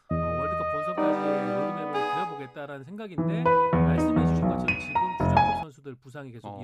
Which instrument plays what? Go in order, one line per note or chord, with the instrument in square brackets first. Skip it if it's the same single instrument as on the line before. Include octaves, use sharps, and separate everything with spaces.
[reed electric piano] E2 [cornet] D#5
[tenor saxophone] G3 [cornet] B3 [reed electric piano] D#4 D5
[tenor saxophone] G#4
[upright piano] E3
B4
E2
D#4
E2
B1
D#7
A#5
F1
G#5